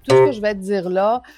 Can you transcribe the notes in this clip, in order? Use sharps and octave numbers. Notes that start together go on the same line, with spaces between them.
C3